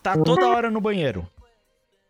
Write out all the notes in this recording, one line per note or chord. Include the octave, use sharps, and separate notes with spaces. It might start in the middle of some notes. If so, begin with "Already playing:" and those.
D#3
E3
F#4